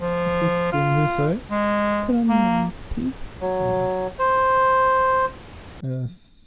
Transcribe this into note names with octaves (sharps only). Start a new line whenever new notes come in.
F3
F4
G#3
A#3
F#3
C5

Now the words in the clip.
Kristin Husøy. Trondheimspi. Ja. Eh,